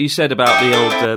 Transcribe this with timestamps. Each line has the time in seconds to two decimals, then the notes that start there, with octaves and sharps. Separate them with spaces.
0.46 D#4 G4 E5 A#5
0.58 D#4 D#5
0.73 D4 A4
0.90 C4 E4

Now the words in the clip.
you said about the old uh,